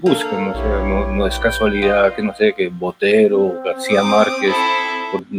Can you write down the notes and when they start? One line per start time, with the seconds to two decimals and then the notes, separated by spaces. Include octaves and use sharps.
0.06 A#3 D4 A4
0.54 A#1 E4 G4 C#5
1.29 B4 G5
1.82 F4 D#5
3.29 C4
3.89 D6 D#6
4.46 E4 A4